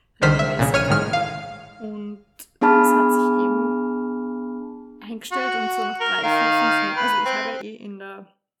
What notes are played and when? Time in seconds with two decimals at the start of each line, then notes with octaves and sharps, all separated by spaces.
0.22 C2 D3 D#3 C5 F6 B6
0.39 E5
0.57 C2 A#2 C#3
0.73 A#1 C#5 F6 D#7
0.89 G#1 A2 D#3 G#3 F6
1.13 F5
2.61 B3 D4 G#4 A5 B5 F6
5.32 F#4
6.01 A#4
6.23 D#3 F5
6.97 B4
7.25 C4